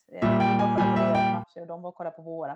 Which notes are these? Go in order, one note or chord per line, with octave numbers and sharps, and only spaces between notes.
A#2 G3 E5
G5
G#5
A#2 G3 G#5
E5
G5